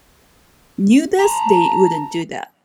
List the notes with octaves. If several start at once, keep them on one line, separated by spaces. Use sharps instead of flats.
A5 A#5